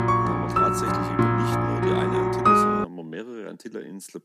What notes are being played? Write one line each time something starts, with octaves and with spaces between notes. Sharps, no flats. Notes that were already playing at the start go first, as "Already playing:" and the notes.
Already playing: A#1 A#2 F#3
C#6
A#1
F#3 E6
A#1
A#2
A#1
F#3
F#3
G#3 D#6